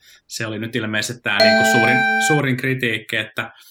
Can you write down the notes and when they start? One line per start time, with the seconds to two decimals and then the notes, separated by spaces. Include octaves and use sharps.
1.40 A3 E5 G5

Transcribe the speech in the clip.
se oli nyt ilmeisesti tämä niin kuin suurin, suurin kritiikki, että,